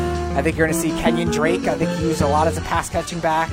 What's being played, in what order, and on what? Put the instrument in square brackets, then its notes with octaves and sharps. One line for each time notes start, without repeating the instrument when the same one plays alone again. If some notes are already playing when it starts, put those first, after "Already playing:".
Already playing: [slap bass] D#2 F3 [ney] F4
[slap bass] F3
[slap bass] F3 [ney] E4
[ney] E4
[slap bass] A#3 [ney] F4
[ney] G#4
[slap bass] C#4 [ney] A#4
[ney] B4
[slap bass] F3 [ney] C5
[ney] A#4
[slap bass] F2 [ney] A4
[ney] A#4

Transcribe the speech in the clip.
I think you're going to see Kenyon Drake. I think he used a lot as a pass catching back.